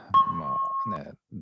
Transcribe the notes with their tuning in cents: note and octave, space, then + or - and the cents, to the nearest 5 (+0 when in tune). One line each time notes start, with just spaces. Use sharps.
C#6 -40